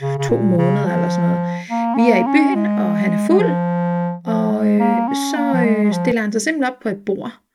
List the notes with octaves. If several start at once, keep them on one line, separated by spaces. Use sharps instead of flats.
C#3
C#3
A#2
C#3
F3
A#3
C#4
A#3
C#4
G#3
G#3
F3
F3
G#3
A#3
C#4
A#3
F3
G#3
G#3
F3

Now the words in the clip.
to måneder eller sådan noget. Vi er i byen, og han er fuld, og øh, så øh, stiller han sig simpelthen op på et bord